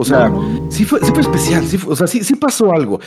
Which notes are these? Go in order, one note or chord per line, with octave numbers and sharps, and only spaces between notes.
D#2 C#3 E3 G4 A#4
D#2 C#3 E3 G#4 B4
G4 A#4
E4 G#4